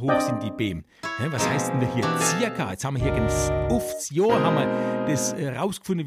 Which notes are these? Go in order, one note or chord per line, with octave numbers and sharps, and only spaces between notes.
C4 D4 D5 D#5 G5
E4 C#5
B2 F3 G#3 A#3 C4 D#4
E3 D4 F#4 G4
A4 D#5 F5 G#5 A5
G1 C#2 C3 D4 F#4 A#4 D#5
B2 G#3 C4 D#4 A#4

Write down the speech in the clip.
hoch sind die Bäume? Was heißt denn da hier circa? Jetzt haben wir hier ganz aufs Jahr haben wir das äh, rausgefunden,